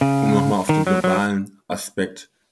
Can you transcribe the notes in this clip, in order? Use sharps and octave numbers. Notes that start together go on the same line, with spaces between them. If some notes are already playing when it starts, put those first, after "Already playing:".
C#3
D#3
F#3
F#3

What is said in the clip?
um nochmal auf den globalen Aspekt,